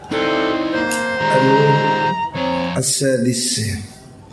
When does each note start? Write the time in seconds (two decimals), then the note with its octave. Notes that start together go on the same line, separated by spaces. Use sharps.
0.12 C4 D#4 E4 A4 D5
0.72 A#3 C5
1.21 D#3 G3 G#3 A#5
2.35 F2 C4 C#5 A#5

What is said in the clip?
Al Asadis.